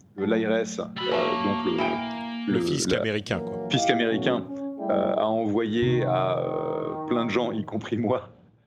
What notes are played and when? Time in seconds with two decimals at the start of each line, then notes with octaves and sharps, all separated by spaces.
0.18 F#3 A3
0.97 G3 F#4 B5 E6
1.11 A3 A#3 C#4 A5
1.78 E3 E4 G5
3.29 A#1 E3 F#3 A#3
3.74 E4 G4 D#5 F5
4.09 B2 D#3 F#3 A3 C#4
4.46 C#4
4.78 G3 A3 E4 G#4 D5 G5
5.82 C3 D#3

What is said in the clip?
l'IRS, donc le, le, fisc américain, quoi. Fisc américain euh, a envoyé à euh, plein de gens, y compris moi,